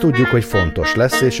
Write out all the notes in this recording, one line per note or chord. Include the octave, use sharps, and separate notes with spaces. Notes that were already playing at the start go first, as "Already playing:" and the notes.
Already playing: A#3
F#4
F4
D#4
D#4
A#3 D#4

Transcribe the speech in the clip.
tudjuk, hogy fontos lesz, és